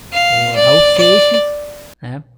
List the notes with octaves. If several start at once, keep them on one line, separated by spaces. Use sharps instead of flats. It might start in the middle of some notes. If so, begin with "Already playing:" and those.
F5
D5
D5